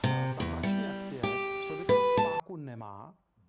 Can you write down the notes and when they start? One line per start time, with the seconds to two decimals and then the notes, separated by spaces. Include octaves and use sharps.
0.04 C3
0.40 E2
0.63 G3
1.23 G4
1.89 B4
2.17 A5